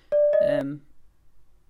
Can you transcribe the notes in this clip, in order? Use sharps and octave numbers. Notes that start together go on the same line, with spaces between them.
D5
D#5